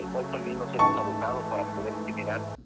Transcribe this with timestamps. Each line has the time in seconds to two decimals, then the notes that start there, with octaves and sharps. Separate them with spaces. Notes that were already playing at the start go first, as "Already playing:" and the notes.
Already playing: C#3 F#3 A3
0.79 G#2 E3 A3 A5 C#6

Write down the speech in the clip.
el cual también nos hemos abocado para poder generar